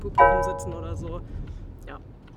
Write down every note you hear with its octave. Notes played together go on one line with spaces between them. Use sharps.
F4 A#4 C#5 F5 G#5 B5